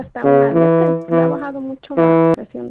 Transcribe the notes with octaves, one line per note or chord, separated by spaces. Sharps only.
C#3
E3
E3
E3